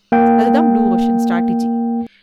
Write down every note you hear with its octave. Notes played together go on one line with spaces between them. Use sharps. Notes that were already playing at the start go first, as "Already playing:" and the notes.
A#3 G5